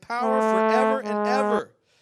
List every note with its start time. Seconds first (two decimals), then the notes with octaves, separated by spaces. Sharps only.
0.22 A3
1.02 G#3